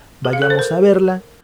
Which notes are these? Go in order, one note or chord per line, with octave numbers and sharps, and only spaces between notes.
G#4
F5
A4
C5
A#4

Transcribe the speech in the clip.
vayamos a verla,